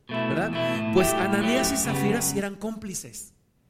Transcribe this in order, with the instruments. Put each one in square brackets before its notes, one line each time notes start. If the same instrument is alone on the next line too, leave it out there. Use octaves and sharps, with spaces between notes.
[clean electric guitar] B2 A3 E4
E2
B2 A3 E4
A2
F#3 A3 E4 G4
A2
F#3 A3 E4 G4
F#2
C#3 G3 B3
F#2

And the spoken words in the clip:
¿Verdad? Pues Ananías y Zafira sí eran cómplices.